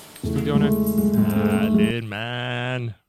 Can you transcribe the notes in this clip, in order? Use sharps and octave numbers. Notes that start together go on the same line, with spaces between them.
E2 C#3 E3 A3
G#3
A3
G#3
G#3
A3
A3
G#3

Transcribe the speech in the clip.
stúdíónu uh, Allir menn.